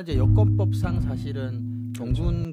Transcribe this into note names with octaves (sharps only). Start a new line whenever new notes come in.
G#2 B3
A2 B3
A#2